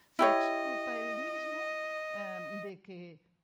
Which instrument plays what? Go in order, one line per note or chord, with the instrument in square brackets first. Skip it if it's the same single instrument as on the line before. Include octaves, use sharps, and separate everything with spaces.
[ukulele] E4 G4 C#5 [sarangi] D#5